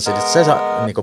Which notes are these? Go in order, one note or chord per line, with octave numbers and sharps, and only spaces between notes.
G#3 B3 A#4